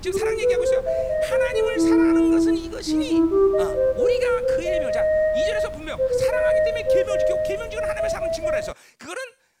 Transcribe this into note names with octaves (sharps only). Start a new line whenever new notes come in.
F#4
G4
A4
B4
B4
C5
E5
D#5
C5
A4
E4
D#4
E4
G4
D#5
D#5
C5
B4
B4
C5
D#5
D#5
C5
B4
C5
D#5
C5
D#5
D#5
E5
E5
D#5